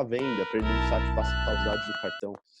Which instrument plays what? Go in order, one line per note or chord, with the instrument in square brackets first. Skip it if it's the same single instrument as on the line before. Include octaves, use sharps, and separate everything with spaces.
[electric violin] A#4 B4
[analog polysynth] B1 A5 [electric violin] E4 A#4
[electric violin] E5 F#6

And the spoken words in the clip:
a venda, para ele não precisar te passar os dados do cartão.